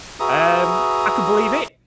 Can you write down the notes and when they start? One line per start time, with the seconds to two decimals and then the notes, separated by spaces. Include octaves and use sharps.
0.20 F#4 G#4 B4 E5 A#5 D#6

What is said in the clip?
Um, I can believe it.